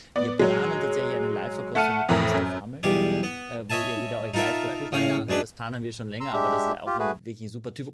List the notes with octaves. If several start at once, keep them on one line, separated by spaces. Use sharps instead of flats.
B3 D5
F#3 G#3
A3 F#5 A5 F6 C#7 D#7
F2 A2 E3 A#4
F#2
B1 E2 G3 G4 G#4
B3
C#5 D#5 E5 G#5 A5
D#4 F4 A4 A#4 E5
A2 C#3 C#4 F5
F#2 G#3 D4 B4
A#5 C6 E6
G#3 D4 G4 E5
F4 G4
A3 F#4 G#4 B4